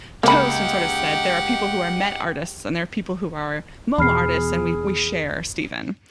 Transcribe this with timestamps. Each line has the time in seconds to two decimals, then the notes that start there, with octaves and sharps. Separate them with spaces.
0.23 C#2 A#3 G4 F#5 B5
3.98 E2 B2 G#4 B5 F6 C7